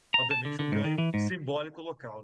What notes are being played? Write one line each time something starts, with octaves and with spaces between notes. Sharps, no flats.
A#5
A5
D3
D3
G#2
D#3
E3
G#2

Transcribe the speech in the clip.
obviamente, um ganho simbólico local.